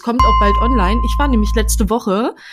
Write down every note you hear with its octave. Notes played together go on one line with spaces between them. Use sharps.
A1 C6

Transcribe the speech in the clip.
kommt auch bald online. Ich war nämlich letzte Woche